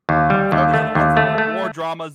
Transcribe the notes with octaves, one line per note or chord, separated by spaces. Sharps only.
D#2
G3
D#2
A3
D#2
A3
A3